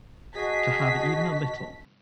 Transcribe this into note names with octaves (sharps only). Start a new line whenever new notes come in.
F#4 G#4 D#5 A5 B6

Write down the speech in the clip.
to have even a little,